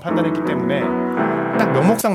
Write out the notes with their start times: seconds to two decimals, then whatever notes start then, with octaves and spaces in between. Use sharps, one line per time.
0.08 F#2 E3 A3 D#4
0.45 F#2 F#3 B3 E4
0.80 F#2 F#3 B3 E4
1.17 C2 C3 E3 A3 C4
1.53 C2 C3 E3 A3 C4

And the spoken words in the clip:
판단했기 때문에 딱 명목상